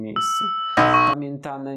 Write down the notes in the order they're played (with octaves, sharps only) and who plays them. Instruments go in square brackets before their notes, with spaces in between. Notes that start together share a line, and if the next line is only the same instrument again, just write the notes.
[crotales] E6
[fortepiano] B1 D#5
[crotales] C#6